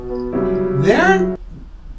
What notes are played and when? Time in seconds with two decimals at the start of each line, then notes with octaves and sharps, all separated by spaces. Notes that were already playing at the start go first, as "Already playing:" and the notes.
Already playing: B2
0.10 B3
0.32 C#3 F#3 G3 C#4 E4
1.02 F#3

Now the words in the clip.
they're